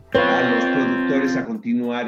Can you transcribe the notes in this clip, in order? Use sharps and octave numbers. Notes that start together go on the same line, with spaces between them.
C4 F4 B4 C#5